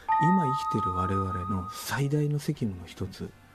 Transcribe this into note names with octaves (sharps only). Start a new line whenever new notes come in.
A5 D#6 A#6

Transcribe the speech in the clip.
今生きている我々の最大の責務の一つ